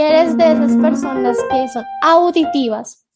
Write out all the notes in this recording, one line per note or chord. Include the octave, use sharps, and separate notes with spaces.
C4
A#3
A#3
C4
A#3
A#3
C4
C#4
F4
G4
A#4
C5
G5
F5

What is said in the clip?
eres de esas personas que son auditivas,